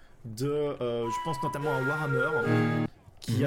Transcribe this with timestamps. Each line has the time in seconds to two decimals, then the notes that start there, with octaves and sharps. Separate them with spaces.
1.04 B5
1.62 A#4
2.42 A#2 D#3 G#4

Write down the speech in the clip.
de, je pense notamment à Warhammer, qui mhm.